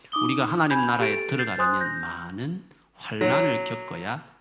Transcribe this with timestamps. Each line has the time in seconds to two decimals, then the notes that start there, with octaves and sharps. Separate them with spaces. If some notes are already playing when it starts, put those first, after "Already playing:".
0.12 D#4 D6 D#6 G7
0.70 G#5 B5 G6 G#6
1.00 G4 A4 A6 D7
1.39 G6 A6 C7
1.58 C5 G#5 C6 D#6 F#6
1.80 G6 A#6
3.21 F#3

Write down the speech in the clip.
우리가 하나님 나라에 들어가려면 많은 환란을 겪어야